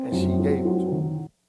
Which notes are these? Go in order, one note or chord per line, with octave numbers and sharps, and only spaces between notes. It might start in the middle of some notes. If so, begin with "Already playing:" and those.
Already playing: C4
F#2
F#3
F#3
D#3